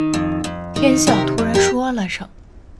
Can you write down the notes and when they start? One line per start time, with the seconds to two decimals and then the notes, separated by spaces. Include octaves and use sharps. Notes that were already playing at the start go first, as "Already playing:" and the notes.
Already playing: D#3
0.14 F2
0.44 F2
0.76 D#3
1.07 C3 G4 A#4
1.38 F2
1.54 G4 A#4